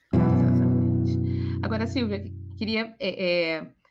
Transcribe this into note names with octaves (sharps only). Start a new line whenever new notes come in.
F#2 B2 E3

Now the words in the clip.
Exatamente. Agora, Silvia, queria é,